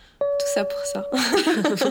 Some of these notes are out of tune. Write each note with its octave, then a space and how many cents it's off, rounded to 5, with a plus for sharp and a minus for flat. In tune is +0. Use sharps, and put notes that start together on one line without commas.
C#5 +45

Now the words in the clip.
tout ça pour ça.